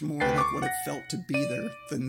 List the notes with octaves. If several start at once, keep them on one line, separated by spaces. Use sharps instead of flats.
D2 B4 G5 A6 C7
C#6 D6
F#5 A#6
D5 D#7